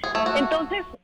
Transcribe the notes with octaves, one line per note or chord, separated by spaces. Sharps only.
G#4
A3
F#4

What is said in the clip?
Entonces,